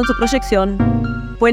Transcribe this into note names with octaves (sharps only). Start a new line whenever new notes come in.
D6 F6 G6
G5
G#2 C3 A#3 B3
F6